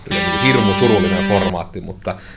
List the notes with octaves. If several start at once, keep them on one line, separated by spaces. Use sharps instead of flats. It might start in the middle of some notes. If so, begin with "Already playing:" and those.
G3